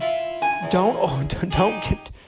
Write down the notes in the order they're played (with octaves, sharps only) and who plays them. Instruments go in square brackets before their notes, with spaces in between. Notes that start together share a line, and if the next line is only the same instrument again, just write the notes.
[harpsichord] E4 F4
[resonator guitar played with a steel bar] G#5
[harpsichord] E2
D#4 G4 G#4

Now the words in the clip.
don't oh, don't get